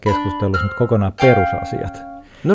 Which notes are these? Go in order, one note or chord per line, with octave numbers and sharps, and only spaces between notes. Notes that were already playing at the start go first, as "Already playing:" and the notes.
D4 B5
C4 F6
C#4 F5 G5 G6